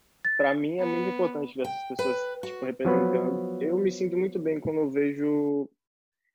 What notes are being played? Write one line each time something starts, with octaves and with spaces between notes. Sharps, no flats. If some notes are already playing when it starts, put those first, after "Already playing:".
A6
B3
G5
B4
F#4
F3 F#3 B3 B4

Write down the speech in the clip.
para mim é muito importante ver essas pessoas tipo representando. Eu me sinto muito bem quando eu vejo